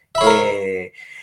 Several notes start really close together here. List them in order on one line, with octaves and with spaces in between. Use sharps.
E5 B5 C#5 F5 A#4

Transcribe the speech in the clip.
Eh,